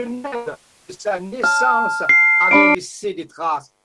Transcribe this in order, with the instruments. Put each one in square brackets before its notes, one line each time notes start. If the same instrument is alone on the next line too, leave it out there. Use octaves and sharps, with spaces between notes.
[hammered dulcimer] A5 [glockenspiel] F6
[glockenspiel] C7
[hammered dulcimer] D4 B5 D6 [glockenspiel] D7